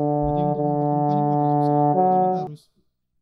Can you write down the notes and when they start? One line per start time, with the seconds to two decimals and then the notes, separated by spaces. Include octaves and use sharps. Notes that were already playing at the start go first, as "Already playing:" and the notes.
Already playing: D3
0.56 D3
1.94 F#3